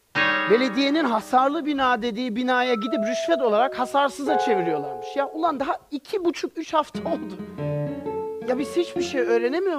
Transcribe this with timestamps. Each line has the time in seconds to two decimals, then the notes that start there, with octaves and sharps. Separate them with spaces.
0.15 G3 D#4 G#4 C#5
2.65 E6
2.86 E5
3.44 D#5
3.57 F#4
4.26 G#4 A4 C5 F#5 G#5
6.94 G#3
7.06 D#4
7.39 G#3
7.58 D3
7.86 C#4
8.06 A4
8.41 A#3
8.59 C#5
8.96 F4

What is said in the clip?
belediyenin hasarlı bina dediği binaya gidip rüşvet olarak hasarsıza çeviriyorlarmış. Ya ulan daha iki buçuk, üç hafta oldu. Ya biz hiçbir şey öğrenemiyor